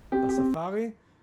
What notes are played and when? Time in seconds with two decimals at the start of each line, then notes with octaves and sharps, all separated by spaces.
0.12 C4 G4
0.29 G4
0.38 C4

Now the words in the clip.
בספארי,